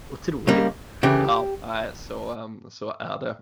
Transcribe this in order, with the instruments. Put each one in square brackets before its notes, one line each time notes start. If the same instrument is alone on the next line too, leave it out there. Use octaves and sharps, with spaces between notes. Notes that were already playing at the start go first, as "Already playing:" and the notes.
[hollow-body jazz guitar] C#2 C#3 G3 A#3
D2 C#3 E3 G4